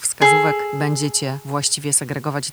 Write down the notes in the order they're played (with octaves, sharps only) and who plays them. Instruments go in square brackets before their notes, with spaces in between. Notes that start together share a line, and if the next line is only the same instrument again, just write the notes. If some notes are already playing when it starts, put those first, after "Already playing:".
[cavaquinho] G#4 A4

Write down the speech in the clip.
wskazówek. Będziecie właściwie segregować i